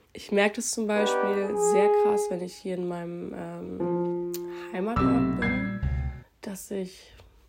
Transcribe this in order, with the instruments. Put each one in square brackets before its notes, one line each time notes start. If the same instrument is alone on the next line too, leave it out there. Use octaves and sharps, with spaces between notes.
[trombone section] B3 D4 D#4 G4 B4
G#4
[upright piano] F3
[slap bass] B1 A2 [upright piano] C3 E6
[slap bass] A#2 G3 [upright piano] G#6 C7
[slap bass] C#2 B2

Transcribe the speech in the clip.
Ich merke das zum Beispiel sehr krass, wenn ich hier in meinem ähm, Heimatort bin, dass ich